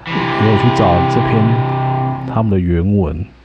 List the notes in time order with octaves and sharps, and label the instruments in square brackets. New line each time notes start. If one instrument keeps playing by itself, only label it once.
[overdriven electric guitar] C3 E3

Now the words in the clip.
也有去找这篇他们的原文，